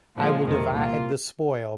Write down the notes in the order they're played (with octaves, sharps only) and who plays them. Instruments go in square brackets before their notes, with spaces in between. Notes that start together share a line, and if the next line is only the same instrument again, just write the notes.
[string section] A#2 F3 G#3
F2 C3 D#3 G#3
C2 A#2 A#3 F4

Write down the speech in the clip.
I will divide the spoil.